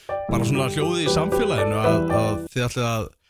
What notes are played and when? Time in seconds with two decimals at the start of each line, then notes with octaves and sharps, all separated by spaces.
0.09 D5 G5
0.29 G2 D3 G3 E4
0.55 G4
0.80 G4
1.06 E2 E3 G3 G4 B4
1.32 G4 B4
1.58 A4 D5
1.84 E2 E3 G3 B4 E5
2.10 D5 G5